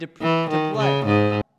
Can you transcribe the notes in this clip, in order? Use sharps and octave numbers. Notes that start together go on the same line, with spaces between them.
E3
D#3
C#3
G#2